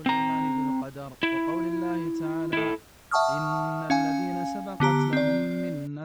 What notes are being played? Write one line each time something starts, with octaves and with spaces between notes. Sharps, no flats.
C4 A#5
E4
E4 A4
E5 F#5 A5 C#6 D#6 F6
C#4 F5 G#5
D3 B3 G4 A#5
C4 D5